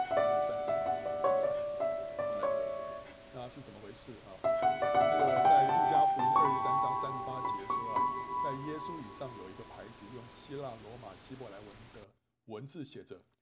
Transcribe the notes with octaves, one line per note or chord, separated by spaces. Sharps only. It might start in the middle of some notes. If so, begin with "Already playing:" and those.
Already playing: F#5
E5
D5
E5
F#5
D5
C#5
D5
E5
D5
C#5
E5
F#5
D5
F#5
E5
F#5
E5
F#5
G5
A5
G5
A5
C#6
B5
B5
C#6
B5